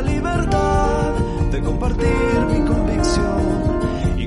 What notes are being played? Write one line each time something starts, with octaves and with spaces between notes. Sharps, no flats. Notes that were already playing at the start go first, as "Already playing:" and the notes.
Already playing: C3
D2
G2 G4
D3 A#4
F3
G2
F3 A#4
C5
A#4
A#1 D#4
D4
A#1 D#4
D#4
F4
A#1
D#4
C3 D#4
F4
D2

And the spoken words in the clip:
libertad de compartir mi convicción y